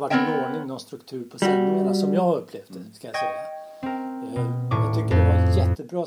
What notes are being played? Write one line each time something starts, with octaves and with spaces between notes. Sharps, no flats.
B3 C4 A#4 C#5 E5 G5
G3 F#4
D#5 G5 C#6 G#6
C4 A#4
B2
D#1 A2 C#6 D6
F2